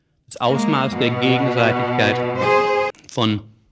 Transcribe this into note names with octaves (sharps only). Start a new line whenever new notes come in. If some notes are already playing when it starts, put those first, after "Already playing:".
G#3 A#3
B2
G#4 C5